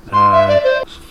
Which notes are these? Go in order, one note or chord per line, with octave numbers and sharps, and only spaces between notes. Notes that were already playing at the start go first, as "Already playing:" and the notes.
C6
E5
D5
C5